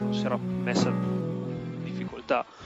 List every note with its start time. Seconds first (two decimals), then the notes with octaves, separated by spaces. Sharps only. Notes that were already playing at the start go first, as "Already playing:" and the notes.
Already playing: B2 G#3
0.31 G#3
0.40 F#3
0.80 B2 G#3 D4
1.21 E3
1.32 F#3
1.45 E3
1.61 E3
1.74 E3
1.89 F#3